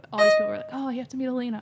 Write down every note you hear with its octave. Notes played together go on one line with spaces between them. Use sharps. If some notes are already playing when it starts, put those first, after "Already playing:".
D#5